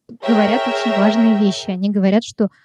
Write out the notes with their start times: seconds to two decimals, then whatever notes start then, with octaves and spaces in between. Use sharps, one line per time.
0.23 G#4 A#4 C#5 E5 G5